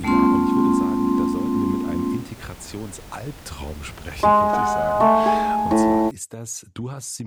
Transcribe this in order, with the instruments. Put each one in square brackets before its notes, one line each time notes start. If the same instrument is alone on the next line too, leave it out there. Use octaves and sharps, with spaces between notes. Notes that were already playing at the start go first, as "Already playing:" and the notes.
[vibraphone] G3 A3 B3 C#4 F4 C6
[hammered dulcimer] G#3
F#5
A3
G#4
A2